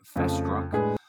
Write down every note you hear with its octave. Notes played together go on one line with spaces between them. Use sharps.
F2 C#3 F3 A3
A2 G#3 D4 G#4 B4